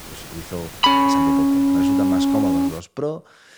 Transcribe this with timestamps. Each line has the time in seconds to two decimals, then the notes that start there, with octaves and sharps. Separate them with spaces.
0.84 C#4 B5